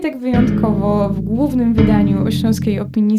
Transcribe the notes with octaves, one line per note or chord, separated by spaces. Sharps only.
A1 D3 G#3
F1 C#3 G#3 D4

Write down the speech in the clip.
tak wyjątkowo w głównym wydaniu Śląskiej Opinii